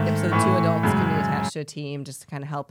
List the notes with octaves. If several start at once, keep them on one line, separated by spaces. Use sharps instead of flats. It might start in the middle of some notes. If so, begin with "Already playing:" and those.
Already playing: G#2 D#3 A3
A2 E3 A3 C#6
F#2 C#3 G#3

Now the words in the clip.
Yep. So the two adults can be attached to a team just to kind of help.